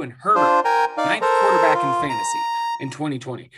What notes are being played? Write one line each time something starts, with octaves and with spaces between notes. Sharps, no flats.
D4 F4 C5
A#4 G5 G#5 A#5
D#4 D5 F5
A4 A#4 C5 A#5
F4
A#5